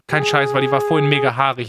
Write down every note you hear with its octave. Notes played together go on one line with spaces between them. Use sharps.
G4
G#4